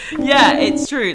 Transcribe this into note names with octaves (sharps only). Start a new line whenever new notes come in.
D#4
C4 D4
D4
C#4 D#4
C#4 D#4